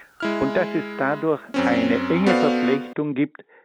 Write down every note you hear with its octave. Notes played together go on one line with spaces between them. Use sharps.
G#3 E4 F6
F#2 C4 C#4
B3 F#4 A4 C5 D5 F5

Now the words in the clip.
und dass es dadurch eine enge Verflechtung gibt